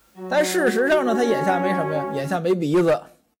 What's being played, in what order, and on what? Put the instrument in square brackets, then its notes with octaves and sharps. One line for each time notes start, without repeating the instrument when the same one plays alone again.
[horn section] F#3 [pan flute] F#4
[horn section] G2 C#4